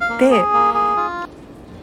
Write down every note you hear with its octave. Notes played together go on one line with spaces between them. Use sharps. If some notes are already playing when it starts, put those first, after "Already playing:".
Already playing: F5
A#3
G#4
A#3
G#4
F4